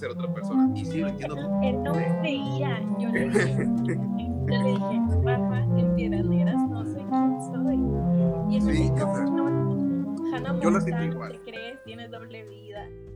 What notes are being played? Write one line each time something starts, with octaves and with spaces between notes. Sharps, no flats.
F3
E3
G3
C4
G#2
E3
G3
C#3
E3
G3
E2
C#3
E3
F3
G#3
C#4
C3
F3
G#3
G3
A#3
C3
C3
G3
A#3
C3
G3
A#3
E2
C3
G3
C3
G3
A#3
F2
C3
G3
A#2
F3
C2
C2
A#2
F3
G3
C4
G#2
G#2
G3
C4
C#3
F3
C4
C#2
C#3
F3
C3
E3
G#3
C2
C3
E3
G3
C#4
E4
C3
G3
C#4
F3
G#3
E4
C#3
F3
G#3
E3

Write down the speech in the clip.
ser otra persona. Y sí, lo entiendo. Él, no me creía. Yo le dije, yo le dije, Rafa, en Piedras Negras no soy quien soy. Y en Sí, México, o sea, no, Hannah Montana, igual. ¿te crees? Tiene doble vida.